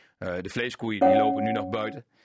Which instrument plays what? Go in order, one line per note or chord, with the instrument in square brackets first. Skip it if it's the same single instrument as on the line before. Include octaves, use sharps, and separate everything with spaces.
[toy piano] C#4 C#5 F#5